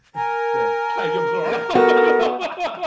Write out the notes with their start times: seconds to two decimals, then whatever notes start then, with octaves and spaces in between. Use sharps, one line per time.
0.16 A#4 G#5
1.75 B3 F#4 A4 A#4